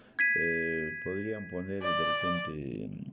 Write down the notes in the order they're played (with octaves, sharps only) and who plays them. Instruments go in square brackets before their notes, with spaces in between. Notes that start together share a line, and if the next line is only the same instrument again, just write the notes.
[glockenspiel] G#6 B6 D#7
[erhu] D5